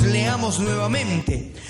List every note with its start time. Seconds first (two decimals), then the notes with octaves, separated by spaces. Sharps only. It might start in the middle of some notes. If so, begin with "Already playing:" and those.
Already playing: A#2
0.26 G2
0.66 B2
0.80 A#2
0.93 G2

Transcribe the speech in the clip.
leamos nuevamente.